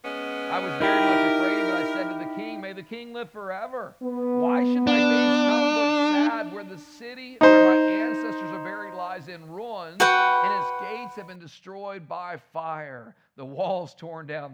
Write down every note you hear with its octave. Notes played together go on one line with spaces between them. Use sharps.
G#3 B3 C#4
D#4 E4 G4 A#4
B3
D4
D#4 C5
F#4 B4 F#5 G5